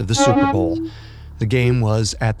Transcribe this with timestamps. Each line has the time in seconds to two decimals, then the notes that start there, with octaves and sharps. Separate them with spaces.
0.16 C#4 D4
0.27 B3
0.35 C#4 D4
0.53 E4
1.61 F#4